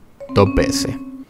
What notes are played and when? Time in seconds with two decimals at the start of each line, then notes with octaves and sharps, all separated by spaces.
0.20 C#5
0.29 C4
0.38 C#5
0.46 C#4